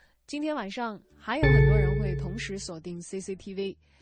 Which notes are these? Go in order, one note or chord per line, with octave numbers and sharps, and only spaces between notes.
A#1 C#3 G#4 A4 A6 C#7